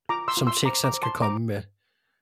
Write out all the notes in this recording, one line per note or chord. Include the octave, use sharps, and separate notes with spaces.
F4 A#5 D6
C6 E6
F4
C6 E6
C5 A#5 D6
A#5 D6
C5
A5 C6
C5 A#5 D6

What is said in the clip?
som Texans skal komme med,